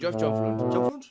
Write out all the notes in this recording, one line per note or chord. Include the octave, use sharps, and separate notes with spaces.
A2
B2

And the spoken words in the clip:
Geoff John Fluns. ¿John Fluns?